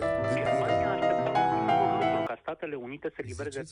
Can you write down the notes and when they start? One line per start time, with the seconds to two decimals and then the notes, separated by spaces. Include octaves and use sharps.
0.02 E3 D5 E5
0.18 C3
0.24 D5 E5
0.35 E3
0.46 D#5 F5
0.52 C3
0.68 E3 D#5 F5
0.85 C3
1.02 E3 D#5 F5
1.18 C3
1.35 E3 F#5 G#5
1.51 A2
1.68 E3 F5 G5
1.85 A2
2.01 E3 E5 F#5